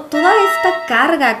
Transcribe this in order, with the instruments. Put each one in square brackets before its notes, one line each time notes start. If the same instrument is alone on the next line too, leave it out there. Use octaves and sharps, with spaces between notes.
[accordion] E5 A#5